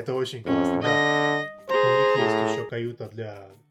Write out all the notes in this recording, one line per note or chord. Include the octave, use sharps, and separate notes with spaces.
F2 C#4
D3 D#5 A#6
G#4 C5 A#5
A2